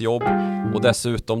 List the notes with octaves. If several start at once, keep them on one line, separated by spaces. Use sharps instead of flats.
G#4
G3 F4 G4
A2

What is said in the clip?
jobb. Och dessutom